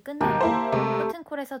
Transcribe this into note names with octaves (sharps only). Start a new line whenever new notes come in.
D#2 G#2 B2 G4 A#4 A5
A#3 E4 C5
C3 G#3 A3